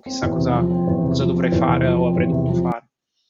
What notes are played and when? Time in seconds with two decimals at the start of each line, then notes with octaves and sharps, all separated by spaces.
0.06 C4
0.22 E2
0.39 C3
0.55 F3
0.71 C4
0.87 E2
1.04 C3
1.19 F3
1.36 C4
1.52 E2
1.68 C3
1.84 F3
2.00 C4
2.16 E2
2.32 C3
2.49 F3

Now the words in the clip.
chissà cosa, cosa dovrei fare o avrei dovuto fare.